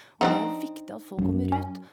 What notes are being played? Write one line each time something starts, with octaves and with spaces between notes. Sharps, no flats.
F3 B3 C4 D4 D#4
B1 F#2
C#4